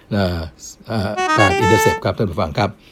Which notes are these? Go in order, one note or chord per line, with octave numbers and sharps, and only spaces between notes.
F#4
D#4
C#5
G4
A4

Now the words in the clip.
8 intercept ครับท่านผู้ฟังครับ